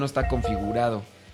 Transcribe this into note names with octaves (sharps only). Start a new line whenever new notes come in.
A#1 E2 F5 A#6 C7 E7
A#4 F5 E6
F5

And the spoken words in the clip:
no está configurado.